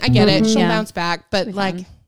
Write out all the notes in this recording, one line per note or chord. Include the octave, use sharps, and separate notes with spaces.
B2
G#3
D#3
A3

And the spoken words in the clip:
I get it. She'll Yeah. bounce back, but like